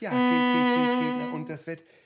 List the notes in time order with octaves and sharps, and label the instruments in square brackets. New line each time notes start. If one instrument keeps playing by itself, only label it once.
[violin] B3